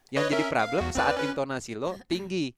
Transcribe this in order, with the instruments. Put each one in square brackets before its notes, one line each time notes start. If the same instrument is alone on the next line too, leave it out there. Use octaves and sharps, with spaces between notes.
[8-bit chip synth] B4 C#5 D#5
C#4 A#4 E5
F5
E2 F#4
C4 B4 D5
C#4 B4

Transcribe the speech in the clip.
Yang jadi problem saat intonasi lo tinggi.